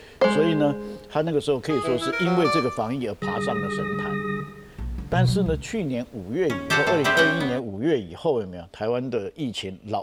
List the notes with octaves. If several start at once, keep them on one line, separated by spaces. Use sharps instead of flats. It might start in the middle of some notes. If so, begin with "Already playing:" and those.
G#3 C5
G#4
E3
E4
A#4
F#3
D5
D3 G3 G#4 D#6 A#6
A#1
D3
B2
F#3
C#2
C#4
G4 A4 C5 D5 F#5
A2 A4
G3 C4 E4 G4 G#4
C#4 F#4 D5 F#5 G5
B3